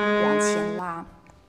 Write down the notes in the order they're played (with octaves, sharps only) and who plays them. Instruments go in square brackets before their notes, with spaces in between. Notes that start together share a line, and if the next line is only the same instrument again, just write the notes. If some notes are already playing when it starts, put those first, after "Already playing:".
Already playing: [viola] G#3